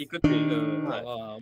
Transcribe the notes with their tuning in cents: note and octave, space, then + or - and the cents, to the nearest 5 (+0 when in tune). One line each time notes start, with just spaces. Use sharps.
D#3 +10 D4 +0